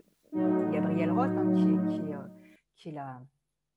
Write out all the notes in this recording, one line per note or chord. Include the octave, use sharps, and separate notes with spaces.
A2 F#3 D#4